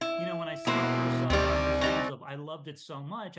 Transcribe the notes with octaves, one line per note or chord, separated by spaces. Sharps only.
E4
B2 A#3 E4 C5 B5 F#6
D2 D#3 G3 C4 D5
E3 D#4 G4 C#6 A6 A#6